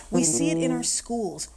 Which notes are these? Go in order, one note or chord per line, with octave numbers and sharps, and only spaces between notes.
F3
E3
D#3
A#2
E3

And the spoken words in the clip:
We see it in our schools.